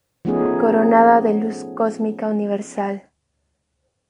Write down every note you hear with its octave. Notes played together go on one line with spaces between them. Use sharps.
F3 A3 B3 C#4 D#4 G#4